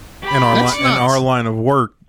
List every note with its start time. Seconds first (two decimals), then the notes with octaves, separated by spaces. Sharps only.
0.22 G4 B5
0.75 D5 C#7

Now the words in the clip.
in our line, in our line of work.